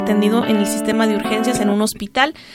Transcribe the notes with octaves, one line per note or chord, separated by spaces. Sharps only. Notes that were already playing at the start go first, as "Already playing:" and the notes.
Already playing: G3 D4 F#4
A3 D4 A4
A3 C4 F#4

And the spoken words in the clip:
atendido en el sistema de urgencias en un hospital.